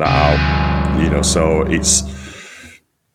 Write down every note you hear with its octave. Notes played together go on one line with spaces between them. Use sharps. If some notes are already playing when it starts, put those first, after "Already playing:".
D2 G2 C3 F3 G#5